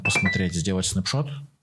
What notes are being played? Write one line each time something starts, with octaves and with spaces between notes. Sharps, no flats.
E7
D7
B6